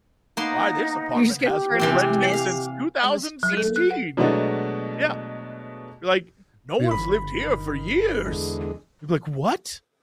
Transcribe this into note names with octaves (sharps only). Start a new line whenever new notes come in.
A#3 B3 D#4 C6
G4
C3 E3 C4
F5
F#3
A4
F#6
F#5
B2 F#3 G#3 A3 B3 D4
G1 B5
D#3
E2 D3 G#3